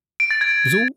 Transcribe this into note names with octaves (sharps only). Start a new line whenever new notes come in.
D7
A6
G#6